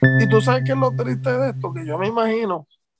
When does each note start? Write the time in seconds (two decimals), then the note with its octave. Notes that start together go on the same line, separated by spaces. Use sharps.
0.02 C3 A6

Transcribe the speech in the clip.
y tú sabes qué es lo triste de esto, que yo me imagino